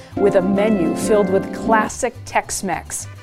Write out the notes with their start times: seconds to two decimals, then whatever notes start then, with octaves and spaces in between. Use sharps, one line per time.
0.17 C4 D4 F4 F5
0.53 F#3 E5
0.79 A3 C4 F4
1.01 G3 D4 C5
1.64 G#3 A#3 C#4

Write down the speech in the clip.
with a menu filled with classic Tex Mex.